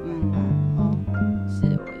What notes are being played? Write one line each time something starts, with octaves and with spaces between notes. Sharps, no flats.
G2
G3
D3
G2 G#3
G2
G#3
G2
D3 G3